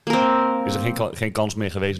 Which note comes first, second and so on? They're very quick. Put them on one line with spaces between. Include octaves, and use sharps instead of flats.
A#3 A#4 C4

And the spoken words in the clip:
is er geen, geen kans meer geweest.